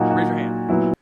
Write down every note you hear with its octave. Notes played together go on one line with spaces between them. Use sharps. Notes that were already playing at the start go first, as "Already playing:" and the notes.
Already playing: A#2 F#3 A#3 D#4 F#4
F#4
A#2 F#3 B3 E4